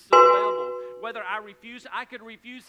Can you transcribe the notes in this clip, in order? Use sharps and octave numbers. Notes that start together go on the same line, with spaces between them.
F#4 B4 G#5 C6